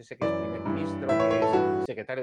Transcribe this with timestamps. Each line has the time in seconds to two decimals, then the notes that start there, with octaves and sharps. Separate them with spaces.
0.21 F#2 E3 D5
0.66 G2 E3
1.09 A2 E3 E5
1.20 C#5
1.31 C#5
1.42 A4
1.53 G2 E3 F#4